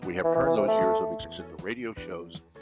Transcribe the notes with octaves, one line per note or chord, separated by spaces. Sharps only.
E3
E3
E3
C3
A3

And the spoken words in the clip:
We have turned those years of experience into radio shows